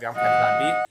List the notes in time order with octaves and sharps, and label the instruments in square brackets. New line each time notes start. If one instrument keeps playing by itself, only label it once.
[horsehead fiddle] D#5 F#5